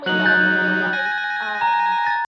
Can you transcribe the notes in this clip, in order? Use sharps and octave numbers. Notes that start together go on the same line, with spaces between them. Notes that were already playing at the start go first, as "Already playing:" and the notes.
F#3 D#4 F#6 F#7
F#6 G6 A6
G#5 A#6
A#5
A6